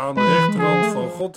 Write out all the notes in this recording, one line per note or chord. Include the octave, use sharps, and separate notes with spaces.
G#3 B4
F3
E3
G#3
F3
E3 G#4
F3
A3
G#3
F3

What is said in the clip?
aan de rechterhand van God